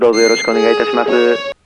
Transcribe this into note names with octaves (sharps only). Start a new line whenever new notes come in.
C7
G#4
C#5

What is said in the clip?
どうぞよろしくお願いいたします。